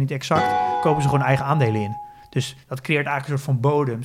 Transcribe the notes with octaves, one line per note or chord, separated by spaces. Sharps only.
F#4 B4 G#5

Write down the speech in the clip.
niet exact, kopen ze gewoon eigen aandelen in. Dus dat creëert eigenlijk een soort van bodem.